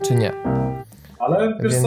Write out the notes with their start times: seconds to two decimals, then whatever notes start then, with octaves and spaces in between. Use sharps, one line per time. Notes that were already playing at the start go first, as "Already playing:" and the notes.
Already playing: G4
0.44 C2 C3 A#3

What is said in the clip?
czy nie. Ale wiesz Więc...